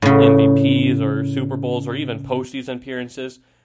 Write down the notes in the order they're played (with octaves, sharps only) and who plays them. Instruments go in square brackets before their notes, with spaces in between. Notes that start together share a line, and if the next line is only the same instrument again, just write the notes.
[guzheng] A2 C#3